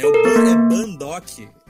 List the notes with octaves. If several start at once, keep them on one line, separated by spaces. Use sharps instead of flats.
A4
A#4
B3
A#3